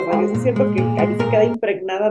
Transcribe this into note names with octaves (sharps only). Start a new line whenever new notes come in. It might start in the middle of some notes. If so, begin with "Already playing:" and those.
Already playing: C5
G#3
A#2
G#3
A#2
G#3
A#2 A#4